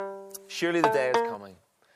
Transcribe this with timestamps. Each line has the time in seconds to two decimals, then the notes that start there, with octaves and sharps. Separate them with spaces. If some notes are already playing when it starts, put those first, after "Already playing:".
Already playing: G3
0.84 A3
1.14 A#3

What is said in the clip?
Surely the day is coming.